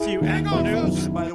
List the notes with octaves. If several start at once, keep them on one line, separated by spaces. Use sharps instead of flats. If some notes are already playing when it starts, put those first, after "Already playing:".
Already playing: E4 G#4
D#2 D#3
E2 B2 E4
F#2 D#3
E4